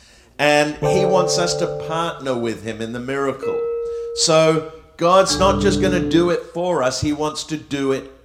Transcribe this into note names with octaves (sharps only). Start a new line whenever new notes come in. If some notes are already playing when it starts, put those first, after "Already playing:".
D3 A4 C5 D5 G5
A#4
C2 G#2 D3 D4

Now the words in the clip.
And He wants us to partner with Him in the miracle. So God's not just going to do it for us, He wants to do it